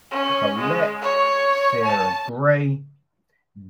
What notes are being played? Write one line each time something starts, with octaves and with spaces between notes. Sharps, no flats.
C#4
G#3
C#5
A5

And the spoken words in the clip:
Colette, Sarah Gray,